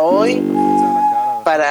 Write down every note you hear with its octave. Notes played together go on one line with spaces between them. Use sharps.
G1
G#5